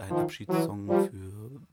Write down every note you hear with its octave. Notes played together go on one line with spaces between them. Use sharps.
D#3 F3
E3 F#3
F3 G3